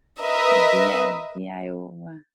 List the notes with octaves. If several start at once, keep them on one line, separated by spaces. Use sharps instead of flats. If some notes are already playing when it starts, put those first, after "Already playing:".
A#4 B4 D#5 E5